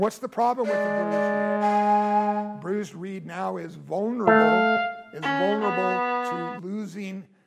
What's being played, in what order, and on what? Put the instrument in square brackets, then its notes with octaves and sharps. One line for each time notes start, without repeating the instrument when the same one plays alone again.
[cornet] G#3 [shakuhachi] D5
[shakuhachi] D5
G#5
[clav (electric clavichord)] A3 [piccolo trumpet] F5
[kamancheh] C#4
B3